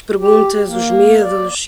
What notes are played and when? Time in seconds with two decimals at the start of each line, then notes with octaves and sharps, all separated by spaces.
0.20 G4
0.68 A#3
1.22 D5